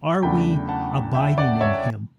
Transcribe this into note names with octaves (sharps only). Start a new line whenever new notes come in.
E2 C#3 F#3 A3 D4 G5 B5
F#5 A5
E5 G5
D5 F#5
C#5 E5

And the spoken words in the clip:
Are we abiding in him?